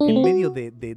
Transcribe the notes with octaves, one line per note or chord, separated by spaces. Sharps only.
D4
A3
C4
F#4